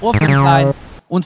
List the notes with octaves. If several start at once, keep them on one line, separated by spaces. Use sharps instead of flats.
G#2
D#3
C#3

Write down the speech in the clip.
offen sein und